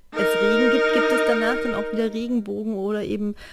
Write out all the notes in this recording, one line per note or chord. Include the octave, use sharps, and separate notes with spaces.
D#4 A#4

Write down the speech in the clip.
es Regen gibt, gibt es danach dann auch wieder Regenbogen oder eben